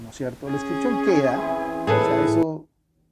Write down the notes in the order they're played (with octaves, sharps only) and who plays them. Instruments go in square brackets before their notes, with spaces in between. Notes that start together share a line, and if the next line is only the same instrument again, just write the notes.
[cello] C#4 G#4
[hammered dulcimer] E3 C4 E4
[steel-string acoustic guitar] A2 [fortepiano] G#4 A4 B4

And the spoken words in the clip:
¿No es cierto? La inscripción queda, o sea, eso,